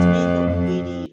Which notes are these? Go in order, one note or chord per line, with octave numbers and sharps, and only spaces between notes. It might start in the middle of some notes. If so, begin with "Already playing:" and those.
Already playing: F2
F2